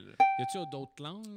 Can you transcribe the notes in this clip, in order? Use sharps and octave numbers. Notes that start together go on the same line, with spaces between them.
G5